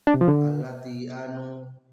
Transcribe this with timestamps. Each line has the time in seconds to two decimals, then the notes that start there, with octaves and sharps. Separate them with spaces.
0.07 D4
0.14 C3
0.21 F3
0.28 D3